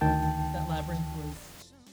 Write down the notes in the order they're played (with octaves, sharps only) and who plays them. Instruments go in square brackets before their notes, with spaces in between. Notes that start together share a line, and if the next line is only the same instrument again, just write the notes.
[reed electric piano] D2 D#3 G5 A5